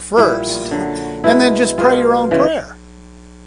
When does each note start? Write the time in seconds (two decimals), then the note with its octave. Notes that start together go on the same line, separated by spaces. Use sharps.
0.17 A#2 G3 E4
0.71 D3 F#3
1.24 B2 G#3 E4
1.78 B2 G#3 F4
2.31 C#3 E3 G#3